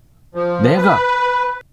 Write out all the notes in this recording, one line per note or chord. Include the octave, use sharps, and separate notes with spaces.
F3
B4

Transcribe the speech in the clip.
내가